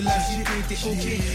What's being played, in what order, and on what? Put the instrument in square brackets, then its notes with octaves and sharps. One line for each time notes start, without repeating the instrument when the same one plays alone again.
[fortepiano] G5